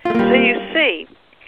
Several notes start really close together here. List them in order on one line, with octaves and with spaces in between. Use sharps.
F4 A3 A#3 G3